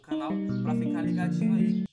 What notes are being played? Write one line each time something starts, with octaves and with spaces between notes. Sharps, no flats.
D#4
G3
B2
A#3
D4
F3
D3
A3
F#3